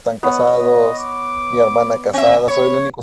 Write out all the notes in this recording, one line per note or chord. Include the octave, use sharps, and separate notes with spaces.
B3 C#5 D#5 F#5
D6
C4 E5
C#5 B5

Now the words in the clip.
están casados, mi hermana casada, soy el único